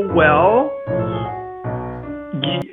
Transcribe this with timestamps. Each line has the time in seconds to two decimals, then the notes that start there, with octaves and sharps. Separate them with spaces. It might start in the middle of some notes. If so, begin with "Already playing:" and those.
0.01 A4
0.09 F1 F2 C#3 F3 B4
0.23 B4
0.36 A4
0.42 B4
0.48 C#5
0.87 B1 A2 F3 C#5
0.99 A4
1.12 G#4
1.25 F#4
1.64 B1 B2
2.03 D4
2.42 C#3 F3